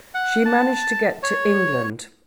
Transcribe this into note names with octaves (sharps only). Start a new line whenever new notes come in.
F#5
A5
C#5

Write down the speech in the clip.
She managed to get to England